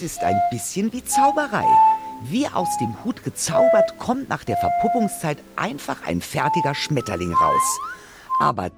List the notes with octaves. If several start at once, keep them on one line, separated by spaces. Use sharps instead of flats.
F5
G#5
A5
G#5
E5
F5
A5
C6
C6